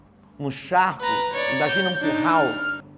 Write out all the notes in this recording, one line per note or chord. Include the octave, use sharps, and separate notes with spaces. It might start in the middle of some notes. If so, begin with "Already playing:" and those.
B4 A#5
C#5 D5
G6
D4 D#4
F6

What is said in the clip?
no charco, imagina um curral